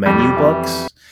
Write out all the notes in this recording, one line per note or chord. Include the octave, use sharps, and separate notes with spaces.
F2 G3
E3